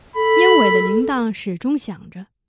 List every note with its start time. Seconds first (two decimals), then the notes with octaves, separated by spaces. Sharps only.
0.16 A4 B5